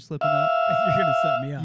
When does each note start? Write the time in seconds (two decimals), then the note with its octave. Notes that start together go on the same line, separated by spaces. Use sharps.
0.21 E5 F5